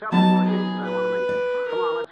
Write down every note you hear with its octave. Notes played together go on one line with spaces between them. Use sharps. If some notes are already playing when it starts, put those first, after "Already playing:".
F#3 B3 D#4 A5
G#4
B4
D5
A#4